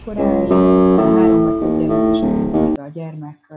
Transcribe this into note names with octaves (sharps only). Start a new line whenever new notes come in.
C#2
F#2
A2
D#2
A2
D1
D#2